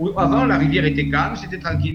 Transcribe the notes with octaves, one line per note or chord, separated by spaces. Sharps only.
D2 G3 C#4
F#2 A2 D3